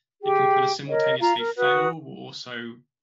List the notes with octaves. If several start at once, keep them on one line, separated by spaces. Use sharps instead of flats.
G4 G#4 G5
A#4 C#5 D#5
F4 F5 A#5
A#4
F#4 B4 F#5 D#6